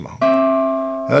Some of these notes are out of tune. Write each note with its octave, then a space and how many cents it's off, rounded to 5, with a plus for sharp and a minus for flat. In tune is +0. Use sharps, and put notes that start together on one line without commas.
C4 +40 E5 +0 D6 +0